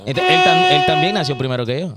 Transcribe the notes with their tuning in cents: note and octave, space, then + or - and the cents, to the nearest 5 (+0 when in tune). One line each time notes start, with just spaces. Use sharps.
F#4 -15